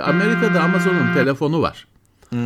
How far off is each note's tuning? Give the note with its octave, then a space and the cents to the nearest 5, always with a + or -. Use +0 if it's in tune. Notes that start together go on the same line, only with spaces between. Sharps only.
F3 +0 G4 +0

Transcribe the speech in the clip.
Amerika'da Amazon'un telefonu var.